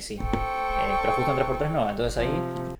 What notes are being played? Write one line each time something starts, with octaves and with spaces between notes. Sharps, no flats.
A4 C5 G5 C#6
C3 F3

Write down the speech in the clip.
sí. Eh, pero justo en 3x3 no, entonces ahí